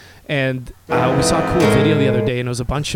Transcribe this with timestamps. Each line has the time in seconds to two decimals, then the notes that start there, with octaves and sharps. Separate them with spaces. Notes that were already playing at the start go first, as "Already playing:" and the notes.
0.90 F2 G#2 E3
1.60 A2 G#3 A#4